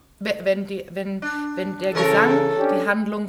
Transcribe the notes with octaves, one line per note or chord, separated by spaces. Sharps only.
D4
C#3 E3 A4 A#4 C#5
C#4 D4 G4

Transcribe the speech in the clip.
we- wenn, die, wenn, wenn der Gesang die Handlung